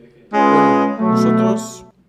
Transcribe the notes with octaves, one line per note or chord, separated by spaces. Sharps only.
G#3 C#4 F4 G#4 B4
B2 F#3 A3